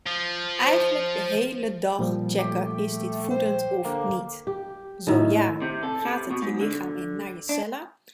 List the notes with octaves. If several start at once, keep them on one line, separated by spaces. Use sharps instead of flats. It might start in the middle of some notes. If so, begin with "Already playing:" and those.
F3
C5
A#2 F3 G3
A3 G4
C5
D3 A#3
G4
A2 D#3 E4
C3
A4
C3
B2
G#2
D3
D4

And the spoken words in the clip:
eigenlijk de hele dag checken: is dit voedend of niet? Zo ja, gaat het je lichaam in naar je cellen?